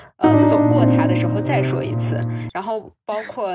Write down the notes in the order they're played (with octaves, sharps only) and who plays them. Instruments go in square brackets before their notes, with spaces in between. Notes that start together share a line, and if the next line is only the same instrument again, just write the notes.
[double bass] A2 [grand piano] D#4
[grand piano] D4
D#4
D4
[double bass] A#2
[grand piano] C4
[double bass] A#2
C3
A#2